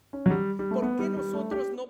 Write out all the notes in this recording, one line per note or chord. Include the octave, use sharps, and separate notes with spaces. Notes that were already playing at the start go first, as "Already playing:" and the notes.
C#4
F#3
G3
G3
A3
B3
G3
G3
A3
G4